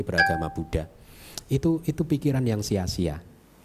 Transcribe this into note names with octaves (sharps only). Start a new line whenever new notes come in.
G5 G6 G#6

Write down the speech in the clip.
beragama Buddha. Itu itu pikiran yang sia-sia.